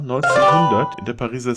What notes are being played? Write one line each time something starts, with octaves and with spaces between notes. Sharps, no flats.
F5
C5
D5
G4
B4